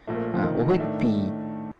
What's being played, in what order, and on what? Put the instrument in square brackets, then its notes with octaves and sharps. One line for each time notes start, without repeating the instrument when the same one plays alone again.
[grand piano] A#1 A#2 A3
[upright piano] A#3
F3
D#3
[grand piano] A2 A3 D4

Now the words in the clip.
啊，我会比